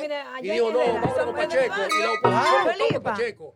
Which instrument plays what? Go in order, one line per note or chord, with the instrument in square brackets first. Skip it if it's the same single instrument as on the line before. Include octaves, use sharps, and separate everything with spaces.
[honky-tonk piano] F2
[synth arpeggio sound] D#6 B6 C#7
[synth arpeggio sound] B2 [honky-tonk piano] F#4 A#5 D#6
[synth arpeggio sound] C6 A6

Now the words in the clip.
mire, allá Y dijo, no, vamos con Pacheco. Y la oposición votó por Pacheco.